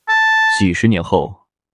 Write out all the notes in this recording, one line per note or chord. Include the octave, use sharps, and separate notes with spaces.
A5